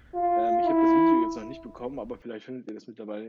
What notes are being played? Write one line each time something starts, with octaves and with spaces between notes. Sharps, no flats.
F4
E4